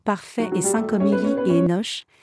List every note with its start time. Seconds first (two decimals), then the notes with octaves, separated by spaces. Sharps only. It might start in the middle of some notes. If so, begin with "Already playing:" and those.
0.39 F#3 F#4
0.52 F#3 F#4
0.64 G3 G4
0.76 A3 A4
0.88 A3 A4
1.00 C#4 C#5
1.12 B3 B4
1.24 C#4 C#5
1.37 B3 B4
1.49 C#4 C#5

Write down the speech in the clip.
parfait et saint comme Élie et Enoch,